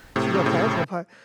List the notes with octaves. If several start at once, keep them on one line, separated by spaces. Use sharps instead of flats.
A2 C3
C#3
A2 C3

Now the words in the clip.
是个保守派。